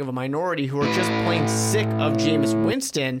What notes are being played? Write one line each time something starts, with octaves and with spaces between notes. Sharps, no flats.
A2 B4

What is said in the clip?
of a minority, who are just plain sick of Jameis Winston,